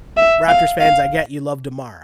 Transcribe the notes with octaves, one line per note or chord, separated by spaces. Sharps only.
E5
F5
F5